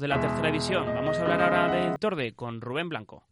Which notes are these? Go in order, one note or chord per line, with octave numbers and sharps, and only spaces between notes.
E2 B2 G#3 E5
D#5
D#5
D#5
D#2 C#3 G#3 B3 D#5
D#5
E5
F#5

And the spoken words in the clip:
de la tercera división. Vamos a hablar ahora del Torde con Rubén Blanco.